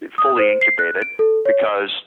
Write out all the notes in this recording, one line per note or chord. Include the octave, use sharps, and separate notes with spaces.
D#6
C5
C7
F#6
D7
A4
C#5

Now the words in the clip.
fully incubated because